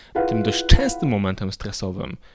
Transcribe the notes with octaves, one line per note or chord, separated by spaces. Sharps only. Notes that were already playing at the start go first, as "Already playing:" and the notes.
E4 F4 G#4 B4 F5 F#5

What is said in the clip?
Tym dość częstym momentem stresowym,